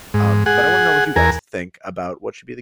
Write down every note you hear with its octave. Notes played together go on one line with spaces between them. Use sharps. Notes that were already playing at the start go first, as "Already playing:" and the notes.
G#2
G#4 F#5
E2 A#4 G#5